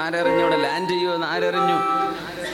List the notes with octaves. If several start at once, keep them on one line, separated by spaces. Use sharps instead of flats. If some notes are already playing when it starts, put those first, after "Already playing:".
C#4 A#4 C5 A#5
A#5
A4
G4 G5 D6 E6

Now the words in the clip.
ആരറിഞ്ഞു? അവിടെ ലാൻഡ് ചെയ്യുമോ എന്ന് ആരറിഞ്ഞു?